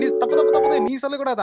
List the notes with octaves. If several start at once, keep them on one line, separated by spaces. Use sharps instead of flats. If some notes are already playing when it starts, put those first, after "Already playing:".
Already playing: D4 F#4 A4 C#5
F#4 A4 C#5
G5
G#5
F#4